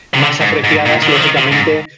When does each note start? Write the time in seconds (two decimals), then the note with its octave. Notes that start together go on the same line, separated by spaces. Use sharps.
0.14 C3
0.20 D3
0.41 G#2
0.64 G#2
0.86 A#2
1.02 D#3
1.08 D3
1.16 F3
1.22 D#3
1.37 C3
1.52 G#2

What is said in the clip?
más apreciadas, lógicamente,